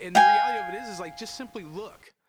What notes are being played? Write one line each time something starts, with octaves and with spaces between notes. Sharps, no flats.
F5 G5 G#5